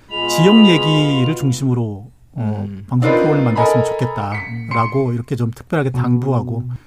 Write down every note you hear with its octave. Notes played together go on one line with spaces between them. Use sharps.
B2 G#3 F4 B5 F7
C4 D4 D#4 F4 A#4 B4
A4 A#4 D#5 G#5 A#5 B5
B6 C#7
C6 C#7
B2